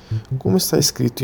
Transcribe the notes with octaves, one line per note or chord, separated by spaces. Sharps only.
A2
C3
A2
D3